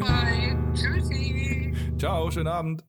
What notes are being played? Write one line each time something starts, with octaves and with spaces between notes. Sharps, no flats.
D#2 G#2 B2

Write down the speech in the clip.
Bye. Tschüssi. Ciao, schönen Abend.